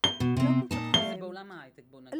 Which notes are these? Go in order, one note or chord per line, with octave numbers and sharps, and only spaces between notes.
G7
B2
C3 C4
A#2 D#4 A5
A3 F5 G7